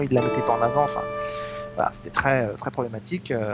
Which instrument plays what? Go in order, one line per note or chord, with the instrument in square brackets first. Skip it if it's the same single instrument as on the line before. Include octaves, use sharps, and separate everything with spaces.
[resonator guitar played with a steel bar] E4 A4 [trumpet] D5